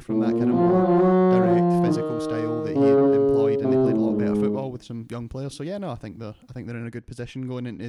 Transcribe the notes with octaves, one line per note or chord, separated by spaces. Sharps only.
A2
A#2
B2
F3
F#3
F3
F#3
F3
D#3
C#3
C#3
C3
A2
G#2